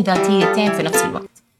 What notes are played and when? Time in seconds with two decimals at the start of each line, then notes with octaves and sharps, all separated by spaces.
0.15 E3 G3
0.41 B3 F4 A4
0.67 E3
0.93 B3 F4 A4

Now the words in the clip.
ذاتيتين في نفس الوقت.